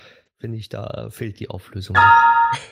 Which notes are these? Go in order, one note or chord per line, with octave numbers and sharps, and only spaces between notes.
A#5 D#6 F6 G#6 A6